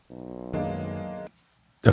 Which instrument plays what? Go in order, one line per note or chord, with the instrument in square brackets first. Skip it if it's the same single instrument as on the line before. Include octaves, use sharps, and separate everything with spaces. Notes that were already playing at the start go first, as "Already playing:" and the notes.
[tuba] B1
[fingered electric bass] F#2 D#3 F#3 [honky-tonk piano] G#3 A#3 D4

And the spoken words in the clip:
der